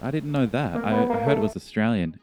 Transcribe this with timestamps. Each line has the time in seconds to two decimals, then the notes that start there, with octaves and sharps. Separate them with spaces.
0.75 A#3
0.92 B3
1.10 A#3
1.27 A3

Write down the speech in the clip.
I didn't know that. I, I heard it was Australian.